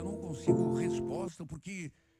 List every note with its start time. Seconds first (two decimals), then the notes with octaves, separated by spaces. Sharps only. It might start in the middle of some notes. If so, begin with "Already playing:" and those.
Already playing: F2 E3 A#3 E4
0.47 C3 F3 A3